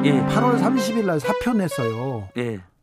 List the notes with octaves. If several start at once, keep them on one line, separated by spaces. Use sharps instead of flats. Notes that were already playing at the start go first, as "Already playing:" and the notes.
Already playing: D3 G3 C4
F#5
C5
B4
C#5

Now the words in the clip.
예. 8월 30일 날 사표 냈어요. 예.